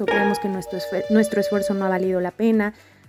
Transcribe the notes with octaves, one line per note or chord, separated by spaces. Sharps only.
A#4 G#5
D5